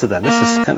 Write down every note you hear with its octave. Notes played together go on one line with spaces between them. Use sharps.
A#3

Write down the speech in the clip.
to them. This is kind